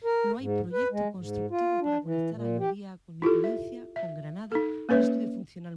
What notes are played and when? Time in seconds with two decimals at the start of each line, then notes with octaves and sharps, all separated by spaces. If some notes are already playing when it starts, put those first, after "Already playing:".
0.04 A#4
0.40 G#2
0.73 B4
0.91 G#3
1.17 G#2
1.51 F4
1.81 D4
2.04 E3
2.32 A#2
2.59 G4
3.22 E4 F4 G4 A4
3.44 E5
3.96 E5
4.52 D#4 A4
4.89 A#3 C#4 B4 C#5 E5